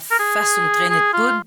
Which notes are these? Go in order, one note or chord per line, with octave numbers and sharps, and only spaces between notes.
A#4
G#4
G#4
F4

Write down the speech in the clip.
fasse une traînée de poudre.